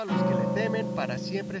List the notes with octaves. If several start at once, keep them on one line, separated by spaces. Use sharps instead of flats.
C3 D#3 F#3 G#3 C#4 F4